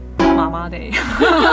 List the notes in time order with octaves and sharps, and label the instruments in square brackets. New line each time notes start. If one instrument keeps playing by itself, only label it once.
[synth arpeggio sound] F#3 C4 C#4 E4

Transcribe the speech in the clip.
麻麻的，